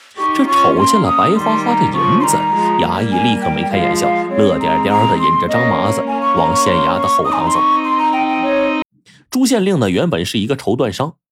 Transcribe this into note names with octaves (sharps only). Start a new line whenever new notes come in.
D#4 G4 C#6
C#4 F4 C#6
A#3 C#4 C6
D#6
D#3 G3 C6
A#5
C#3 F3 C#6
C6
D#3 G3 A#5
F3 G#3
G3 A#3
G#5
G5
F3 G#3 F5
F5
G#3 C4 C#5
A#5
A#5
C6
A#3 C#4 D#5
A#3 C#4 G#5
C#6
A#5
C#6
C6
C#6
C4 D#4 D#6
G#5
A#5
C6
C#6
C6
A#5
G5
G5
C#5